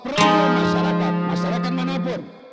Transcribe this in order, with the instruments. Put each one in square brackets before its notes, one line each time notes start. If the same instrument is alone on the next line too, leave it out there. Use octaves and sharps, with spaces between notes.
[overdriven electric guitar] F3 [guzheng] G#3 D#4